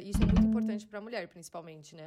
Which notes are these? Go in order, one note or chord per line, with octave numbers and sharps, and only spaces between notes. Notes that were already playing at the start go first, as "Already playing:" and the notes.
G#3
D#3
F3
A3